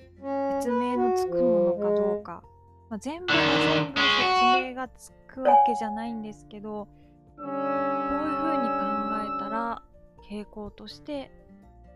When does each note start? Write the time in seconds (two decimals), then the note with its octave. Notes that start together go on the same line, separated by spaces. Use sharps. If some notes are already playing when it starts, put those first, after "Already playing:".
0.21 C#4
0.68 B4
0.96 F#4
1.26 F3
1.75 G#3
3.30 D3 D#3
3.97 G#3 C#4
4.21 F#4
5.45 C#5 F#5 G#5
7.40 D3 G3 C#4 E6